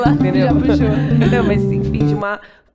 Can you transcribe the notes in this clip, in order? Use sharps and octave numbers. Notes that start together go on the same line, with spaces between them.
D3 D4
D3 C4
D3 C4
D#2 D4
D#2 D4
D3 C4
D3 C4
D3 A#3
D2 G3
C3
C3
D2
D2
D3